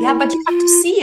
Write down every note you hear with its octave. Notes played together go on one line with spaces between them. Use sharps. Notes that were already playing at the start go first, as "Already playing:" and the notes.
Already playing: E4
F4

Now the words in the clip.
yeah, but you have to see